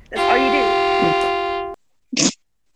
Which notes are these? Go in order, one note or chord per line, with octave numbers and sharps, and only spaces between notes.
F4 G4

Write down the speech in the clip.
that's all you do.